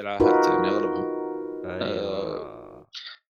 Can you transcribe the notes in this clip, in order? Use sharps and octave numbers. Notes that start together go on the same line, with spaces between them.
D#4 F4 F#4 A#4 B4